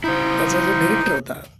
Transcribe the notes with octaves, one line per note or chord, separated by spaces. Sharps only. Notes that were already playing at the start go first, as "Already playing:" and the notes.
D#4 E4 C5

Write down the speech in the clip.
त्याचा जो डिरेक्टर होता